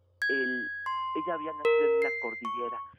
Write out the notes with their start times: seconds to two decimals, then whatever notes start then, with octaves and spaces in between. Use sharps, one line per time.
0.22 G#6
0.86 C6
1.65 A#4
2.02 C7
2.45 C#6